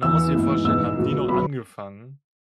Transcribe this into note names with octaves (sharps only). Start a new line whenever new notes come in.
E2 E3 B3 E6
G#2 E3 B3
G#2 E3 G#3 B3 E6
C#2 B2 B3
F#3 B3 B5